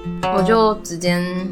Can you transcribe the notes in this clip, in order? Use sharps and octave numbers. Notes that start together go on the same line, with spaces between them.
F#3